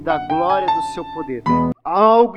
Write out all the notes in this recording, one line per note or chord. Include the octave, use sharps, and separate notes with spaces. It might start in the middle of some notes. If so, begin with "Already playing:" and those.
Already playing: F#2 D3
F#5
G5
G#5
A5
E2 B2 G#3 B3 B5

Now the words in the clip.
da glória do seu poder. Algo